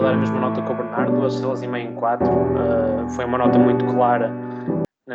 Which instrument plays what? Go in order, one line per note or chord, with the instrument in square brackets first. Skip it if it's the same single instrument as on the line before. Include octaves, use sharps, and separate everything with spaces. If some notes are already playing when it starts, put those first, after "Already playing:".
Already playing: [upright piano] A2 E3 A3
B2 G3 D4
E2 B2 G3 D4 F#4
B2 G3 D4 F#4
E3 G3 D4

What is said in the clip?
dar a mesma nota que o Bernardo, duas estrelas e meio em quatro. Uh, foi uma nota muito clara na